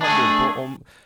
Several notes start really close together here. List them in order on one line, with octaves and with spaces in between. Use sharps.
D4 G#4 A3